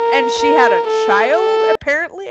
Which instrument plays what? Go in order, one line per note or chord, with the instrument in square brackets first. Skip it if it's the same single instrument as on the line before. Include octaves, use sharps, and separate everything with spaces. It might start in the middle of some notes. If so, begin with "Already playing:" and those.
Already playing: [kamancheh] A#4
A#4
A4
A4